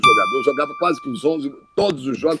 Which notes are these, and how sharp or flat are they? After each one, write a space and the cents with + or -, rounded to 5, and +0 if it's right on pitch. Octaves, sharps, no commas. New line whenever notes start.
D6 +0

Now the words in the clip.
o jogador. Jogava quase que os 11, todos os jogos,